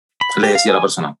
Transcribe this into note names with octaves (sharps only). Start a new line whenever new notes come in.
B5
G4
F5
G#5